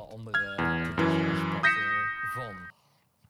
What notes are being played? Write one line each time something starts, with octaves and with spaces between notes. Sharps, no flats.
F6 G#6
E2
F#2 E3
D#6 G6 A#6 B6 C#7 E7